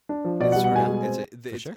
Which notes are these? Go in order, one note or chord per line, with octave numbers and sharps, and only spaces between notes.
D4
F3
B2 D5
F#5
G3
F#5
B2 G#5
G#3
C4